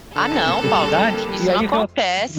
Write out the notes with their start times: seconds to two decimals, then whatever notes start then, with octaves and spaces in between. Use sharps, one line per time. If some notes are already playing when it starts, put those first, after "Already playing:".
0.16 D3 A4
0.31 F2
0.48 A#3
0.64 G3
0.81 D3
0.97 F2
1.13 A#3
1.29 G3